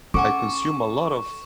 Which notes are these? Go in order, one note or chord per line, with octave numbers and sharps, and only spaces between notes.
C#4 A4 F#5 G#5 C#6 D6